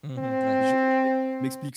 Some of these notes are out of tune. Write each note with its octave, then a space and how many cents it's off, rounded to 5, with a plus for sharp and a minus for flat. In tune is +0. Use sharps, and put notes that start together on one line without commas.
C4 +5